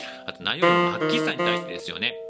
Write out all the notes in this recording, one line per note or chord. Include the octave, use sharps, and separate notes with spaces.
F3
D#3
F3